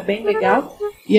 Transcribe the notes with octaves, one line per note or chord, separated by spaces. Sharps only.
G#4
A4
B4
G#4